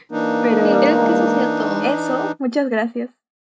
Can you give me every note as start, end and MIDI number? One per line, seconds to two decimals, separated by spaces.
0.12 2.32 52
0.12 1.65 58
0.12 2.32 62
0.12 2.32 63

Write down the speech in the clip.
Pero. Sí, creo que eso ha sido todo. Eso, muchas gracias.